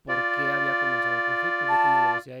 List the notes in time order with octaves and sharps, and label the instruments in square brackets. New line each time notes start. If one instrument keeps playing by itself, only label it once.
[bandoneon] F4 D5
[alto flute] A5